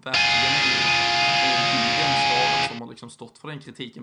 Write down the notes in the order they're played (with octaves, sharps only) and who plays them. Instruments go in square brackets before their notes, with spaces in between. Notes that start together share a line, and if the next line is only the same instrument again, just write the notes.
[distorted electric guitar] F4 G#4